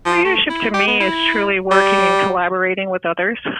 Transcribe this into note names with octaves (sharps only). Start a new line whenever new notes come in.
F3
A3
E4
G4
B3
E4
G3